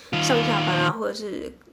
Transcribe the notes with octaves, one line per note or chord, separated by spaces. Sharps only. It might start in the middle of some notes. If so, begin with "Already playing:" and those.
D#3 F4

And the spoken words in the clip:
上下班啊，或者是